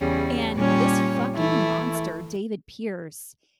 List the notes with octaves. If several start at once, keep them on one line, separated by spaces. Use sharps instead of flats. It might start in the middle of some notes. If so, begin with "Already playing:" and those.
Already playing: E2 C#3 G3 C#4
A#2 G3 C#4 G4 C#5
E3 A3 E4